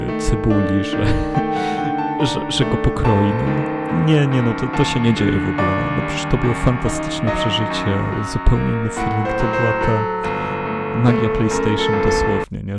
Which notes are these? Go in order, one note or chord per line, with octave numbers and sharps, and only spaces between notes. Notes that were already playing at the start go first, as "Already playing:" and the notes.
Already playing: D#3
A3
D4
D#3
A3 G5
F#5
D3 G5
A5
D4 A#5
A3
F#1 A5
D#3
F#2
F#2
D#2 A5
D3
D#2 D5
G3
F#2
D#4
F#3 D#5
F#2
F#3
A#3
A2 F#5
C5
F#3
C5
F#3 A4
G1
A3
A3
F#2 A#4
A4
G1
A4